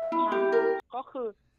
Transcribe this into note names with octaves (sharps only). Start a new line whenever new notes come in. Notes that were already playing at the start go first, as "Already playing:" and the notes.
Already playing: E5
E4
G4
A#4